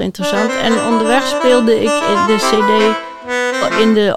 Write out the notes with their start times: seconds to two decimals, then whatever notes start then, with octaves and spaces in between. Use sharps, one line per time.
0.21 D4
0.34 B3
0.48 C4
0.63 B3
0.70 C4
0.75 D4
0.90 E4
1.03 D4
1.18 C4
1.31 D4
1.40 E4
1.49 D4
1.86 D4
2.00 E4
2.14 F4
2.27 A4
2.42 C4 E4 G4
2.59 B4
2.79 A3 C4 E4
3.24 B3
3.52 C4
3.70 F3 A3 C4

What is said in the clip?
interessant. En onderweg speelde ik in de cd in de